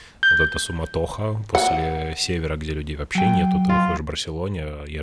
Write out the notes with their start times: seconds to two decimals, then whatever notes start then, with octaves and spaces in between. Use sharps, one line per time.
0.23 G6
1.55 F#5
3.15 F#3 G5
3.69 F4